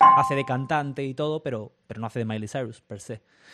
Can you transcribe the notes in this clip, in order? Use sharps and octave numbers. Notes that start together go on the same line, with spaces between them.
G5 C6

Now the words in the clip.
Hace de cantante y todo, pero, pero no hace de Miley Cyrus, per se.